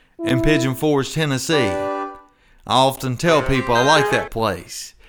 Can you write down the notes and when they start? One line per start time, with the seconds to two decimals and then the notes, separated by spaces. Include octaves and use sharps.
0.20 E4
1.52 D4 G4 B4 D5
3.27 C3
3.54 C4 G4
3.75 G#3 F4 D#5 G6
3.97 G#4
4.10 A3